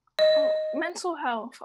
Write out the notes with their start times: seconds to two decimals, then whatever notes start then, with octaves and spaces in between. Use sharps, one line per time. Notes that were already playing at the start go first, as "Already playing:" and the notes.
0.19 D#5